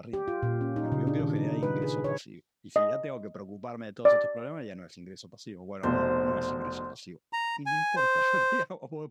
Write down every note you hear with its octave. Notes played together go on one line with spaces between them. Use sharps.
G4
F4
A#2
C#4
D#4
C#3
D4
D#3
D#4
B4
G#4
C#5
D#5
D5
F1 B2 C5
A#5
G#5
C5